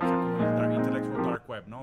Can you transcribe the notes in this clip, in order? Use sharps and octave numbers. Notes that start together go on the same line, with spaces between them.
F3 C4 F4 A#4
A#2 G#3 D#4
G#3 C4 D#4
F3 C4 G4 A#4